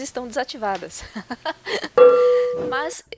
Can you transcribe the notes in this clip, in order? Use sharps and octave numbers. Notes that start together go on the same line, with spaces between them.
B4 D6